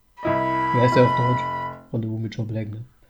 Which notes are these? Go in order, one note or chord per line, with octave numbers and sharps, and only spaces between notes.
C2 E4 D#5 B5
F1